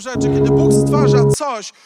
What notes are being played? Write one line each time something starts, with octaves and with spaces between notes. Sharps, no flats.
C#2
C#2
G#3
C#3